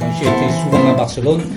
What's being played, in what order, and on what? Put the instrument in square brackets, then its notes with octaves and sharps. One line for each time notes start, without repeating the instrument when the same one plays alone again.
[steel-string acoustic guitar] E3
B3 E4 A4 C5
E3
B3 E4 A4 C5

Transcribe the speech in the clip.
J'ai été souvent à Barcelone